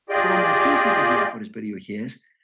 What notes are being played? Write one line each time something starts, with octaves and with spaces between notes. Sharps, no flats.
F4 G4 G#4 D5 D#5 G5